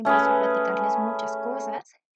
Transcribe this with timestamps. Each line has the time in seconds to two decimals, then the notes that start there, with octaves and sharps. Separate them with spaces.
0.05 A3 C#4 G#4 B4